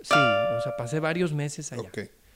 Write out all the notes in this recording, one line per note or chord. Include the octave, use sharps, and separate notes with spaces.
D5 F5